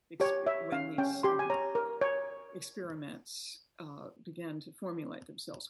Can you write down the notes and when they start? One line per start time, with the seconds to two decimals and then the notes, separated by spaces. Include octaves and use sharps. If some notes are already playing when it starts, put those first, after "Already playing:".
0.20 G4 C#5
0.46 C#5 E5
0.72 C#4 F5
0.98 C#4 G5
1.23 G4 C6
1.39 G#5
1.50 C#5 A#5
1.75 A#4
2.01 C#5